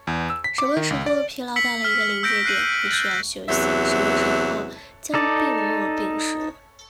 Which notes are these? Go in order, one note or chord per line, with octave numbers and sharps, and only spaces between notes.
E2
E6
B6
D6
D#3
C#2
D5
E6 B6 C#7 F#7
F6
E6 G6 A#6 D7
F#6 C7 D#7 F#7
G6 A6 F#7
E2 C3 F#3 E5
D#4 A4 D5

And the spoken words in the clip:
什么时候疲劳到了一个临界点，你需要休息；什么时候将病末病时，